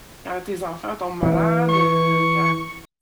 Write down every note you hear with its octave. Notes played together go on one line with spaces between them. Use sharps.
E3
C#6